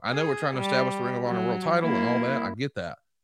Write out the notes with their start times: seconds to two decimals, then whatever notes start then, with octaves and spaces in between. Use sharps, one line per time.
0.10 G#4
0.57 G3
1.27 F#3
1.82 A#3 E4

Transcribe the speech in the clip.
I know we're trying to establish the Ring of Honor World Title and all that. I get that,